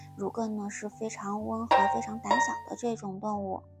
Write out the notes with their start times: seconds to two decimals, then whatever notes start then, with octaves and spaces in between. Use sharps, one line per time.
1.71 C5 G5 A#5
2.31 A#5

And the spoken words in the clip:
乳根呢是非常温和、非常胆小的这种动物，